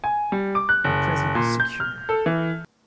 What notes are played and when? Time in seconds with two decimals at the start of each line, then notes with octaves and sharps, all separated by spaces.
0.04 G#5
0.32 G3
0.55 D6
0.69 F#6
0.84 F#1
1.35 A#2
1.60 G6
1.80 F6
2.09 A4
2.26 E3